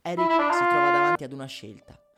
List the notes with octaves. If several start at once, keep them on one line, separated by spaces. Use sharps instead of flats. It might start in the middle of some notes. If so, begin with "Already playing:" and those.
E4
E4
D4
F4